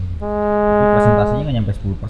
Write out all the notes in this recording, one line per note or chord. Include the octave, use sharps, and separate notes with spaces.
G#3